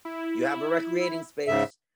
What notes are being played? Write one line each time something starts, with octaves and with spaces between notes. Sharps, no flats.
E4
G#2 C#3 E5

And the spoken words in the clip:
You have a recreating space.